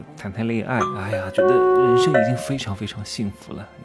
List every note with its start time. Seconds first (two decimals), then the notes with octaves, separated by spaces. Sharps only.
0.79 F#4 D6 D#6
1.13 C#5
1.38 F#4 C#5
2.14 C#5 D#5 F5